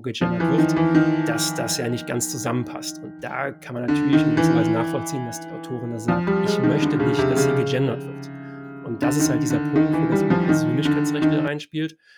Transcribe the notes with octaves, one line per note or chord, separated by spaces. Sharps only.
F3
E3
D#3
E3
D#3
D3
D#3
E3
F3
G3
G#3
D#3
D3
C#3
C3
C#3
D3
D#3
D3
D3
D#3
E3
G3
F3
D#3
D3
D#3